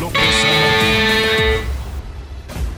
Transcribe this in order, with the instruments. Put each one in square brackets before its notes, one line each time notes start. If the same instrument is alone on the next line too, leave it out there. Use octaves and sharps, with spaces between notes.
[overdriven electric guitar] A4 C#5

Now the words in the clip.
López San Martín.